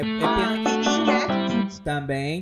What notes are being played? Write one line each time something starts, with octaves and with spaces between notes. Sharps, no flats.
A3
E4 G4
F#4 A4
D4 F#4
D4 F#4
G3 C4 E4
G3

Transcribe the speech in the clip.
é pena a que Eileen Atkins. também,